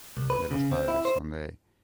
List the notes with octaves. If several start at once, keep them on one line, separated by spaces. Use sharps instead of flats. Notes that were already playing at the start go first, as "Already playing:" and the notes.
C2
B4
C#3
C4
E4
C5